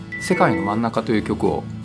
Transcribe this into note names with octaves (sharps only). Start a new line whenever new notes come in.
B6
E4 B4 C#7
B6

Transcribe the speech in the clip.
「世界の真ん中」という曲を